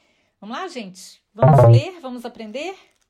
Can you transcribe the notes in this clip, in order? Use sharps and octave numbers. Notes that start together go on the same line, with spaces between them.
C3
D#3
C#3
B2
A#2